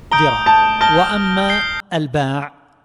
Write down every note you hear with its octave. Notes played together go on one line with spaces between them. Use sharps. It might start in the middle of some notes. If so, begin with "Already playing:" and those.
A#5 D#6 G6 D7 G7
A5
A5 F6 A#6 D7 G7
G6 C7 G7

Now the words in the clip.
ذراع. وأما الباع